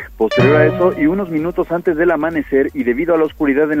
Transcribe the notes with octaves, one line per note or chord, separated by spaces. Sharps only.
D5
B2 F#3 D#5